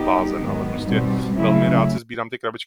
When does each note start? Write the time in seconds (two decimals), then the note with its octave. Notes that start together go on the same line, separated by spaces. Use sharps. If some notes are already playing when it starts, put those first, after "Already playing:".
Already playing: G3 B3 D#4 G4
0.38 G#2 D#3 F#3 B3
0.86 B2 G3 C4
1.34 C#3 F#3 A3 C#4 E4